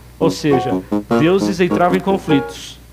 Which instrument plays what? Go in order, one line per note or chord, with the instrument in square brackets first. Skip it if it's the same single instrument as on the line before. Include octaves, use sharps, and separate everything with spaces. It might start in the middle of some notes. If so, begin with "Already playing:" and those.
[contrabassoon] F#2
[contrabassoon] F2 [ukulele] F#4 C5 F#5
[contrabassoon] F#2
G#2
[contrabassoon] A#2 [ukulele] F#4 A#4 C#5
[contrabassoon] G#2
[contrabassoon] G#2 [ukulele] F#4 A#4 C#5
[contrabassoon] F#2
F2
[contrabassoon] F#2 [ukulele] A#4 C#5 G#5